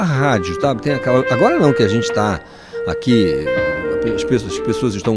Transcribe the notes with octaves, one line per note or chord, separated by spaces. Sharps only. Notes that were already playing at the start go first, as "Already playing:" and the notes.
G4
C5
C5
C5
A#4
A#4
A#4
C5
A#4
G4
A4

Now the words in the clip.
rádio, sabe? Tem aquela... Agora não, que a gente está aqui, as pessoas, as pessoas estão